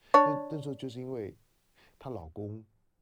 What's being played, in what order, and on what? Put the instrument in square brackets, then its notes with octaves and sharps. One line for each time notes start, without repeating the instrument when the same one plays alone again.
[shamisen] D4 C#5